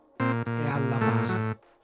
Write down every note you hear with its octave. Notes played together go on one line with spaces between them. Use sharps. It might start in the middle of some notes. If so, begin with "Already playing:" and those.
A#2 C4
A#2
A#2
A2 A3
A2 F#3